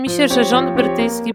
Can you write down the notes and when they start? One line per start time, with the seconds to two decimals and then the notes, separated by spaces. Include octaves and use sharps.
0.06 F3
0.30 C4 G4 C#5
0.53 F3
0.76 C4 G4 C#5
0.99 A#3